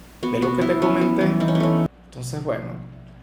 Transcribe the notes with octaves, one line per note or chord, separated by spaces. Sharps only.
B3 F#4
B3 F#4
B3 E4
B3 C#4
B3
E3
E3 D#4
C#4
B3
A3 C#4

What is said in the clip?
de lo que te comenté. Entonces, bueno,